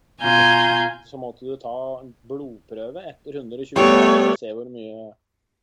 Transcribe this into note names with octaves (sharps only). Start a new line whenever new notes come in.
B2 F4 G#5 A#5 G6
G3 A3 B3 G4 C#5